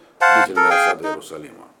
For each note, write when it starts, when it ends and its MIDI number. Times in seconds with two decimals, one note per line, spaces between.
0.21 0.44 72
0.21 0.44 77
0.21 0.44 78
0.21 0.44 81
0.56 0.70 69
0.56 0.70 70
0.70 0.91 68
0.70 0.91 77
0.70 0.91 79
0.70 0.91 80
1.04 1.14 63